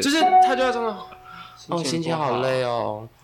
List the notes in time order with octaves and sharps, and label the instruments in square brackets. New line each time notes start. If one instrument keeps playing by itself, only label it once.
[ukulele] F#4 F#5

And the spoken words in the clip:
就是是他就要装的。哦，心情好累哦。